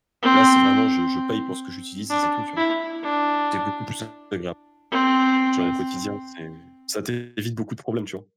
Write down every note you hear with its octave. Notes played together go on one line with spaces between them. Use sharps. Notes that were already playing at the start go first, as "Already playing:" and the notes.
C4
D4
E4
D4
C4